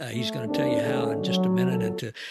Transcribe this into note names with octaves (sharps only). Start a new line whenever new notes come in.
A3
D#2 C4 D4
D3 D#3 G#3 A3 C#4
F#3
B1 E2 A#2 A4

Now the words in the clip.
Uh, he's going to tell you how in just a minute, and to